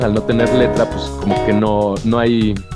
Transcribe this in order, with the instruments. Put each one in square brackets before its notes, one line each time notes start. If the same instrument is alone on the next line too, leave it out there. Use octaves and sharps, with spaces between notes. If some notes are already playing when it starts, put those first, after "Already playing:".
Already playing: [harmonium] C#3 G#3
[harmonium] C#3 [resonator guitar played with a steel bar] B3 D#4
[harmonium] C#3
[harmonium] C#3 [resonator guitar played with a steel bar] D#4 F#4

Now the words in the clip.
Al no tener letra, pues como que no, no hay